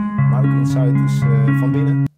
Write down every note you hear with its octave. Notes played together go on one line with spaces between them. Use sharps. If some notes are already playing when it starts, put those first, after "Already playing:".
Already playing: G#3
C#3
C#4
C#3
G#3
C#3
C#4
C#3